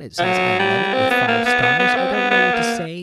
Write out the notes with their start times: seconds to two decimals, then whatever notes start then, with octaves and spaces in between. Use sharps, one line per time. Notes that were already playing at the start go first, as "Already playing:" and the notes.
0.19 F3
0.24 F#3
0.59 G3
0.93 C4
1.10 B3
1.28 A#3
1.45 B3
1.62 B3
1.79 B3
1.96 C4
2.13 B3
2.31 B3
2.54 A#3